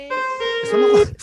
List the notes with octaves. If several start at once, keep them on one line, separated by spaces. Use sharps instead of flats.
C5
A#4
G#4